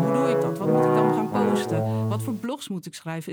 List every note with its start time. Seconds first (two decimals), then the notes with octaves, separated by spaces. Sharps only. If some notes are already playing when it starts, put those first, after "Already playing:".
Already playing: C#3 E3
0.62 B2 D#3
1.32 G#2 B2
1.67 A2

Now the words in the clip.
Hoe doe ik dat? Wat moet ik dan gaan posten? Wat voor blogs moet ik schrijven?